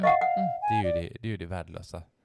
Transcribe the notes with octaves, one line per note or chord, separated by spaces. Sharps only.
D#5 F5 F#5 C#6
F5 F#5
G#5
D5